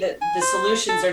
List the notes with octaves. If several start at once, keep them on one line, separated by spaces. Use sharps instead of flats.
G#5
C5
A4